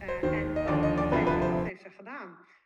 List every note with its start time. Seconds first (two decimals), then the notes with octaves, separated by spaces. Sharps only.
0.08 C5
0.23 D#2 D#3 C5
0.56 D#5
0.68 D#2 D3 F3 D5
0.83 D#5
0.98 D5
1.12 D2 C3 F3 B4
1.27 B4
1.42 C5